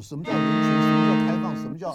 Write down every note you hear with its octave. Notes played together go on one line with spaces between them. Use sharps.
D#3 A3 D#4